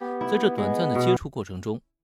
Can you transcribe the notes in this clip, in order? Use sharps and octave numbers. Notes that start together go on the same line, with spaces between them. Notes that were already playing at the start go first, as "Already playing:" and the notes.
Already playing: B3 G4
E4
G#3 B3
B2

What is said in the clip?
在这短暂的接触过程中，